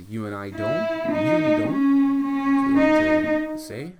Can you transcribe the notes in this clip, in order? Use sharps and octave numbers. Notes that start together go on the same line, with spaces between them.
E4
D#4
C#4
C#4
D#4